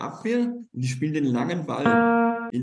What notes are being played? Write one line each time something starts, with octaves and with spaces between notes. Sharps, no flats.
A#3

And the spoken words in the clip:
Abwehr und die spielen den langen Ball in